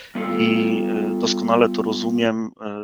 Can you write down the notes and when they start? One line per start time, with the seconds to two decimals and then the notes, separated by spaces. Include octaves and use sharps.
0.15 G3 B3 F4 A4